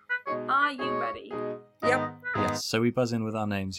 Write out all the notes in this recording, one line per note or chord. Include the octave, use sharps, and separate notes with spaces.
B4
B2 G#3 D#4 G#4 C#5
B4
B2 G#3 D#4 G#4 C#5
B2 G#3 D#4 G#4
G#2 D#3 B3 D#4 D#5
D#5
B4
G#2 D#3 B3 D#4 G#4